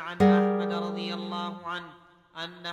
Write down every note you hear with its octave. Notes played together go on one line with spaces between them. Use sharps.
G3 G#4 A#4 F#5